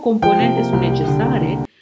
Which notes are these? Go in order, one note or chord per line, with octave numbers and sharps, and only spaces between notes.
F3 G5
C3
A#3
C2
G3
D3
A#3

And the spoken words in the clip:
componente sunt necesare